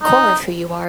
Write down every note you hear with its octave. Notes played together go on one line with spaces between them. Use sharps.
D#4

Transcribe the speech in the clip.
core of who you are